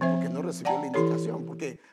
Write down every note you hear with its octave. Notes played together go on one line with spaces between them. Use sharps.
F3 C4 C5 E5
D5 F#5 G5 A5 A#5
E3 E4 G4 A4 C#5